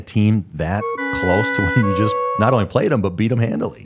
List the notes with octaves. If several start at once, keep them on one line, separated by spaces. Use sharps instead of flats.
A#4 C#6
C#4 B4
B4 C#5